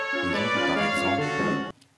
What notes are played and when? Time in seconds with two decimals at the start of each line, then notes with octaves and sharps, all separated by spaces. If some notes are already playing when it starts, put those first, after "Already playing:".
Already playing: A4 C#5
0.13 C#4 F4
0.33 G#3 B4 D5
0.55 C#4 F4
0.76 G#3 C#5 F5
0.97 C#4 F4
1.18 D3 F#4 A4
1.39 F3 G#3 C#4